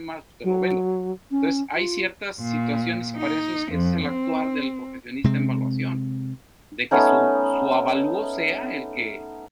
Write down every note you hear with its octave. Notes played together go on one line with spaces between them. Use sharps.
F#3
C#4
F4
A#2
D#4
F2
C4
C3 G#3 C4
A3 B3 C#4 D#4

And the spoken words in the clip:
más, pues te lo vendo. Entonces, hay ciertas situaciones y para eso es, ese es el actuar del profesionista en evaluación, de que su, su avalúo sea el que,